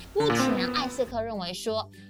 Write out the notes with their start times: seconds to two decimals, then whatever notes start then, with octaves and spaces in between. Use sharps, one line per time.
0.20 D3
0.30 A#2
0.39 C4
0.49 B3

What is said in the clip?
目前艾谢克认为说，